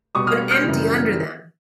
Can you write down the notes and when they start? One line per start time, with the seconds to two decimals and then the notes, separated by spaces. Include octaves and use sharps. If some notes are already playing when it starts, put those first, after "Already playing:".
0.15 B2 G3 C#6 D#6
0.27 D#6 F6
0.51 F6 G6
0.64 F#2 C#3 E3 G3